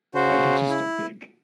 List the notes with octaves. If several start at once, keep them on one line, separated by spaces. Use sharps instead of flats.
C#3 F#4 C5
E4